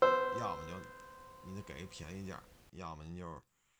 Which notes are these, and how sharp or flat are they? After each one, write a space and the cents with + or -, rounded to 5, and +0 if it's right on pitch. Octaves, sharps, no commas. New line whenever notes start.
B3 +20 C5 -5 E6 +0